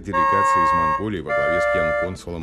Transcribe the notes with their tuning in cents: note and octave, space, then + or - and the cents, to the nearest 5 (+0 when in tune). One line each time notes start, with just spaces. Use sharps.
C#5 -35 A#5 +0
D5 +0 F5 +0